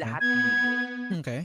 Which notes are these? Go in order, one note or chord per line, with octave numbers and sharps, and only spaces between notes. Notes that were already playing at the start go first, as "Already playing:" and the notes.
B3 G#6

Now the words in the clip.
lahat leader. Okay.